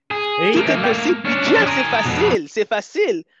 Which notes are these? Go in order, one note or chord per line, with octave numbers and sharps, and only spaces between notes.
G#4
A3 A#3
C#4 D4
G#4 A#4
F2 B2